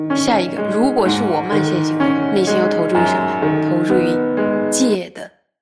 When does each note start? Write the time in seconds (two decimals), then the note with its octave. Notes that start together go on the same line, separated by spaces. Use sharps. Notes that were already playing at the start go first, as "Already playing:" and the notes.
Already playing: D#3
0.10 C#4
0.58 G#3
1.05 G#2
1.52 D#3
2.00 C#4
2.47 G#3
2.95 F#2
3.42 D#3
3.90 B3
4.37 G#3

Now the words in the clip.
下一个，如果是我慢现行的人，内心要投注于什么呀？投注于界的